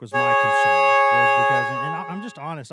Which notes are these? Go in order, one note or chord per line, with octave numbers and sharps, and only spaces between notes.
G#4 C#5